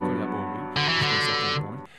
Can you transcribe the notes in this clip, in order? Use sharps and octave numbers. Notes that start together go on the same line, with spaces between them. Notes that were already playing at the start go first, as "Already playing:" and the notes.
Already playing: G2 F#3 B3 D4
D3
E3
D3